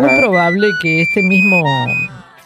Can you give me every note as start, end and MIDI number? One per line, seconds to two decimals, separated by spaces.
0.08 0.25 98
0.33 0.55 95
0.59 0.84 90
0.85 1.16 98
1.17 1.28 98
1.30 1.60 99
1.64 1.87 82
1.87 2.04 99